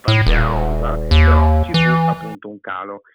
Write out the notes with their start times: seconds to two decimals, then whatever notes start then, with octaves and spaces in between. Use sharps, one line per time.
0.08 A2
0.27 D#1
1.11 D#2
1.74 E3